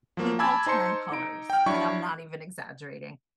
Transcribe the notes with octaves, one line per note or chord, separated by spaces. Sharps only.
F3 F#3 A#3
G#5 A5 B5 D6 E6 G#6
D#4 C5 A5 C6 C#7
D#4 D7
G5 F6
F#3 D4 E4 C#6